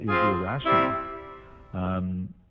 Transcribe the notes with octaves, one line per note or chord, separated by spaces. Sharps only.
F3 C4 F4 G#4
C3 G3 C4 E4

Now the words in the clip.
is irrational. Um,